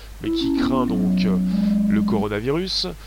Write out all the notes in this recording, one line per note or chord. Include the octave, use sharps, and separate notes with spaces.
E4
C#4
B3
F#3
G#3